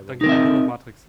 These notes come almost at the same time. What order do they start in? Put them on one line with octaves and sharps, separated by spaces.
D#4 A#4 C4 E5 D#5